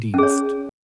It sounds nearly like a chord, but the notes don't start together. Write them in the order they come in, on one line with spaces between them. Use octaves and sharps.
C#4 G#4 C#5